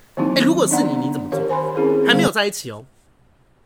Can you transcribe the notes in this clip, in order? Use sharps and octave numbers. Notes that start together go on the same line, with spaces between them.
D#3 F#3 A#3 C4 D#4 E4
B3 D4 D#4 D5 F#5 A#5
D#3 G4 A#4 C#5
C5 G#5 B5 C6
C4 C#4 E4 G#4 A#4
D3 G3 B3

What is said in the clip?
哎、欸，如果是你，你怎么做？还没有在一起哦，